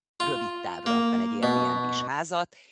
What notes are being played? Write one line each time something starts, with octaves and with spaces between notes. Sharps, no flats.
F4
A#3
B2